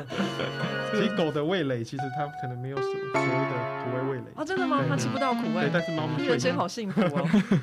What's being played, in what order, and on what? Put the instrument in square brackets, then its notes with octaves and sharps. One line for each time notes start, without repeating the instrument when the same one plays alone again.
[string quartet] C#3 A#3 [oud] E4 [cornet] F4 [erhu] F#6
[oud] G#3 C4 C#4 [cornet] D#5
[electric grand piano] F#5
G4
C#3 F4 E5 A5 C#6 C#7
[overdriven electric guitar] C4
D#3
A2
F5
A#3
A3
E3
E5
B2
F4
F3